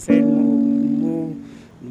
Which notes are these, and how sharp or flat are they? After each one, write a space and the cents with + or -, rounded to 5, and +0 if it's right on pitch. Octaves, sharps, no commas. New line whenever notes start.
A#3 +0 C#4 +40